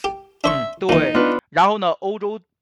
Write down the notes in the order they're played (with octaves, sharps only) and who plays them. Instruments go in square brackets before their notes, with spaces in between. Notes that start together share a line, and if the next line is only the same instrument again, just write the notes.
[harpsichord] G4
[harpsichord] D4 C5 C#6 [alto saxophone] E5
[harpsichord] A#2 E3 [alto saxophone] D#4
[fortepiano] B3 D4 [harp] F4 B4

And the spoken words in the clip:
嗯对，然后呢，欧洲